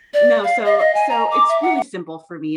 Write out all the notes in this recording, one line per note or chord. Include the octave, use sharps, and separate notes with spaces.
D5
F5
D#5
D#5
G#5
A#5
D6
E5
F#5